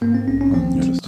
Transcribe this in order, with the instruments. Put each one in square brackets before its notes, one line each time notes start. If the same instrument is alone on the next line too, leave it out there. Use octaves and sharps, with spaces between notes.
[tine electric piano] G#2 A#3
C4
A#1 C#4
C#4
F3 C4